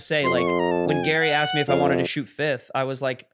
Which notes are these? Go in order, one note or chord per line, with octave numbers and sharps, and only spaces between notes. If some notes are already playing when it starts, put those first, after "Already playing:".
F2 C6
C#6
C6
A#5
A5
G#5
G5
F#5
F2 F5
E5